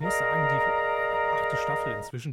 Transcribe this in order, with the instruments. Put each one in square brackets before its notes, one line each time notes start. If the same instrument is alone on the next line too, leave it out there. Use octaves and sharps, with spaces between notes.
[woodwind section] G#4 A#4 D5 D#5 F5 A#5